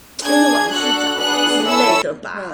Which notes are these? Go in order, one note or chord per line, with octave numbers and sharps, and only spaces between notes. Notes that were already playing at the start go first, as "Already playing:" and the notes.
D4 G#4 G#6
D4 F#4 A4 F#6
B3 D4 G#4 F#6
C#4 E4 A4 E6